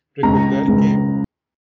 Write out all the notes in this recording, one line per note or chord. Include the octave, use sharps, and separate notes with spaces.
C#2 A#5
C#2